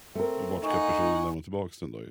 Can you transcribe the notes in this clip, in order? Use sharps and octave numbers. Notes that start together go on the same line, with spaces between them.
A3 C4 A#4
D#4 F#5 G#5 C#6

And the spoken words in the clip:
Vart ska personen lämna tillbaka den då?